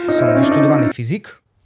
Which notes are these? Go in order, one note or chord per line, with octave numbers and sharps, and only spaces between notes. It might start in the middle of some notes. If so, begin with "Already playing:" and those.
Already playing: F4
D#4
E4
C4
C#4
D4
D#4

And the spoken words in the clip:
som vyštudovaný fyzik.